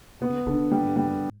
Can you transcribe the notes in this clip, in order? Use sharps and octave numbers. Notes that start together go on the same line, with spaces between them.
B3
D3
G3
G3